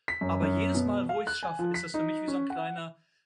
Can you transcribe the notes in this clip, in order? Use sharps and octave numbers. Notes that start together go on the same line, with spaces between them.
B6
F#2
F#2
B2
F5
F#6
G#5
F3
B6
D#4
C#4
F#5